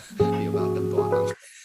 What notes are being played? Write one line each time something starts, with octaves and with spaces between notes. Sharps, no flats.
G#2 F3 A#3 C#4 G#4
G#4
F#4
G#4
B4